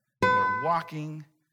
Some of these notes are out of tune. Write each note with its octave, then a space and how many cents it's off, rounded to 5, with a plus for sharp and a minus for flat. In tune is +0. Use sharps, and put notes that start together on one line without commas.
B4 +35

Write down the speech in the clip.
and they're walking